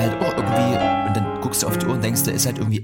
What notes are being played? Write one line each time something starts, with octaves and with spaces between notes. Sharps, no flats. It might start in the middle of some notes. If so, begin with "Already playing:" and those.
Already playing: E3 A#3 C5 C#5 E5 F5
C5 E5
G2
G5
C#5 F5
F5
C#4 E5 G5
G#3
F3
C#3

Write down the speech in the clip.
halt auch irgendwie und dann guckst du auf die Uhr und denkst, da ist halt irgendwie